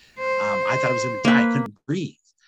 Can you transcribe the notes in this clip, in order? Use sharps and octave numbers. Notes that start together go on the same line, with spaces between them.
C5
A#3 B4